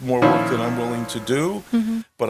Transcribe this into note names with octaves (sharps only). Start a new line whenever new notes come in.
A#2 D#3 F3 C#4 E4